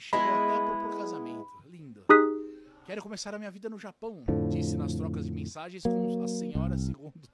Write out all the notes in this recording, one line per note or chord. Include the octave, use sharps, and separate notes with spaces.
G#3 B3 E4 B5
D#4 G4 G#4 D#6 F#6 B6
F2 A2 D3 F3
F#3 A#3
C2